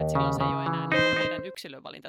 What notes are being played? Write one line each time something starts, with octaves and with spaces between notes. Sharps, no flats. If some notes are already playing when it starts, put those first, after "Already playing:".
Already playing: D#2
C#3
C#3
E3
D#4 C5
D#4